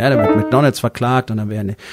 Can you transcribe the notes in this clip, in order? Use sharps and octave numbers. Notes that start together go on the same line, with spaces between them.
D4
E5
A4
D#4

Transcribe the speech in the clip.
Ja, da wird McDonalds verklagt und dann werden